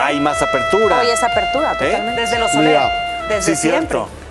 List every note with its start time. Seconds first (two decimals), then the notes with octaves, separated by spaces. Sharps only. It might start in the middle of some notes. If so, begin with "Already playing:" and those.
Already playing: E5
0.29 E5
1.27 F5
1.58 E5
1.90 F5
3.20 E5
3.52 F5